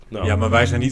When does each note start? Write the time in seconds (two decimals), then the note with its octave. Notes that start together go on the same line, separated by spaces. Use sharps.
0.22 F#2 C#4
0.37 A3
0.43 B3
0.52 C#3
0.62 C#4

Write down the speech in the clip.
Nou, ja, maar wij zijn niet